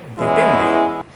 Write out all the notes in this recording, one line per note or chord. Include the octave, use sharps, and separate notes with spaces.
E2 E3 G#3 C#4 E4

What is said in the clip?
Depende.